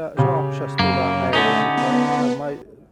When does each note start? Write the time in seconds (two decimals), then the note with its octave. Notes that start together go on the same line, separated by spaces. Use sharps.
0.17 C#3 G4
0.79 F#2 A#3
1.33 D3 A3 C#4 D#4
1.77 B3